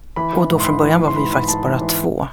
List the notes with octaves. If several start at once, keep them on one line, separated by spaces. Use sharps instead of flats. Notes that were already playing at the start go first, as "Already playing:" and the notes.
E3 B5
E3
G#2
C6
G#2 B5
E3
G#2
C6
G#2 B5
G#2 B5
G#2 A5
E3
E3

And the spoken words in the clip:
och då från början var vi ju faktiskt bara två.